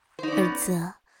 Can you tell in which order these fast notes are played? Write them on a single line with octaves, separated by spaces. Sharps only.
C5 D#4 D5 C#4 B3